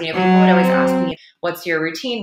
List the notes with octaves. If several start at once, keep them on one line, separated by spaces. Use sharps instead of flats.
F#3
C4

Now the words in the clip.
You know, people would always ask me, What's your routine?